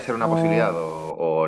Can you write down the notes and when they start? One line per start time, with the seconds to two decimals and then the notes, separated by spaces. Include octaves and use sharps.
0.22 E3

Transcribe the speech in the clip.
ser una posibilidad o,